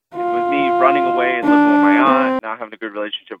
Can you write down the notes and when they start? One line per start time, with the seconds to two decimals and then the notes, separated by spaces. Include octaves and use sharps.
0.16 F4
1.44 D4
2.07 C4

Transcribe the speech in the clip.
And with me running away and living with my aunt, not having a good relationship